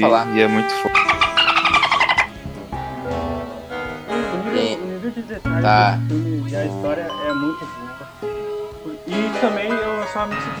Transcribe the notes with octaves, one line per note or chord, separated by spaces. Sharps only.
G4
E4
C2 G4 G#5
E2 A2 G3 A3 B4 G#5
D#2 B3 F5
C#3 G#3 A#3 G#4 D5 D#5
F#2 G#3
A#2 C#4 C#5
G2
C6
F6
G#4
G#3 C#4 E4 G#4
G4 G#4 B4 D5 D#5
E5 B5 D#6 F#6 G6 C7
C#5 A#5
G#1 C#3 D#6 A#6 E7